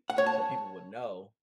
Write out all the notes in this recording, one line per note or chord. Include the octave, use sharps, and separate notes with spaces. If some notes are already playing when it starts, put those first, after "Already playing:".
F#5
C#5
A5